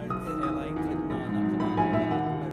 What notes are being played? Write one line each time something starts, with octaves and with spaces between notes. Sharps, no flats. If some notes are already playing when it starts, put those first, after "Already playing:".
Already playing: B1
F#1 D#6
D#3 E6
E2 D#6
D#3
E2
E2
A#1
G#2
F#3
A#1 B5
A#1 G#5
A#1 E5
D#2 F#5
D#2